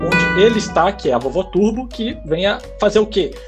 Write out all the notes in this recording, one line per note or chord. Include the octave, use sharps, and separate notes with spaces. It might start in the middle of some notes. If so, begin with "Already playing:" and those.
Already playing: F2 D#3 G#3 G4
B4